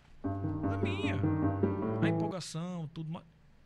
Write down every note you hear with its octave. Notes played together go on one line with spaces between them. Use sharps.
G2
D#3
G2
G3
G2
D#3
G2
G3
A2
E3